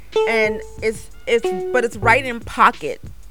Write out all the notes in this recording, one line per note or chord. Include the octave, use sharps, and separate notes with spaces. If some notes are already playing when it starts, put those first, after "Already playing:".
A4
F#4
A1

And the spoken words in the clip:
and it's it's but it's right in pocket